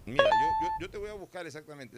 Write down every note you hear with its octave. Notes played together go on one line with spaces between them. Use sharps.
C#5
D#5
A5